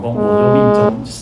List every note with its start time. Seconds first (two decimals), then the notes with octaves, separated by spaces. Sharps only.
0.16 G#3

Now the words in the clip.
公我若命中